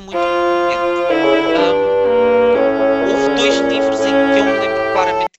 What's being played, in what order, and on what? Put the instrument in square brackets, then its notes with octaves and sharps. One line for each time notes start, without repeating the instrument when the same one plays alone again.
[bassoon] F3 [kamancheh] F4
[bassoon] D3 [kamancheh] E4
[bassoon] C#3
D3
G2
[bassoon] G2 [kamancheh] D4
[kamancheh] A#3
[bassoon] A2 [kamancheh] C#4
[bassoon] A2
A#2
C#3
D3
C#3
A#2
A2
[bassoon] A2 [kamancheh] C#4
[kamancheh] G4
A4